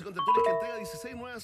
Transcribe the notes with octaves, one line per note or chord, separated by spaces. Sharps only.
C#6
B5
A#4
E5